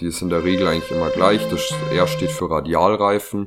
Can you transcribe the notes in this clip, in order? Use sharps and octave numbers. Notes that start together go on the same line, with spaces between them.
C5
E3 A3
D#3 C6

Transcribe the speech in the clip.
Die ist in der Regel eigentlich immer gleich. Das R steht für Radialreifen.